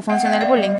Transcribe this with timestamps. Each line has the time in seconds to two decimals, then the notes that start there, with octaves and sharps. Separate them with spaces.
0.10 B3 E5 F#5
0.25 B3 D#5 F5
0.41 B3 D5 E5
0.57 G3